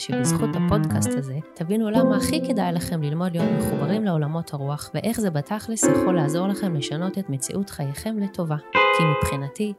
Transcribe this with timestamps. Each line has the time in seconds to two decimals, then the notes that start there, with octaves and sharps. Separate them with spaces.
0.12 B3
0.25 E3
0.39 D3
0.54 F3
0.71 D#3
0.90 G#2
1.05 B3
1.95 F3 B3 C4 C5
3.39 B2 D#3 F#3 G#3 A3
5.83 C4 C#4 D#4 F4 A4
8.75 G#4 B4 C5